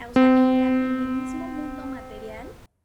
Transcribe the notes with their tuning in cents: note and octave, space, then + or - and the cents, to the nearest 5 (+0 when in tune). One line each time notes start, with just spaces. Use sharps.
C4 -25